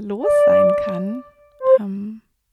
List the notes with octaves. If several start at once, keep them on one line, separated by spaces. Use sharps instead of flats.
D5
C5